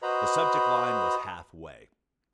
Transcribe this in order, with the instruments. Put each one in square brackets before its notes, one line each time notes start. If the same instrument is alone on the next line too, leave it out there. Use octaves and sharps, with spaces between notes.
[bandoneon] F#4 B4 C5 D#5 A#5 B5